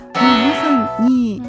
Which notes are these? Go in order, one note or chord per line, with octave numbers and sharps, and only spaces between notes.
F#2 F#3 B3 F#4 A4 E5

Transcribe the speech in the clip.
もうまさにうん。